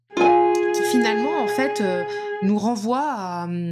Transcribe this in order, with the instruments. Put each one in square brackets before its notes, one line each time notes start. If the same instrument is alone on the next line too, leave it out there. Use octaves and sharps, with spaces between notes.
[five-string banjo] F4 G#5 [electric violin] G#4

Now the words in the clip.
qui finalement en fait nous renvoie